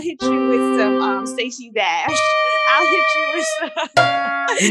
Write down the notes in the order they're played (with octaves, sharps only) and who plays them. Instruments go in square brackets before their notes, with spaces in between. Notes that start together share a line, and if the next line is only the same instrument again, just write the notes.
[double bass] C4 [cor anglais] G4
[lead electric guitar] D#5 [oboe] D6
[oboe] C#4 [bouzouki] F5